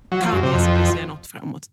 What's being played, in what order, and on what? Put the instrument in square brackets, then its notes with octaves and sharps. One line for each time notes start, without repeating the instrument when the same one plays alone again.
[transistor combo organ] F#3
F3
F#2
C3
F2